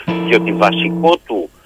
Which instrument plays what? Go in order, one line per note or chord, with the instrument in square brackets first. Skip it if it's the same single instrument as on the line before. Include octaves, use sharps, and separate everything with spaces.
[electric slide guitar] F3 E4 A4 A#4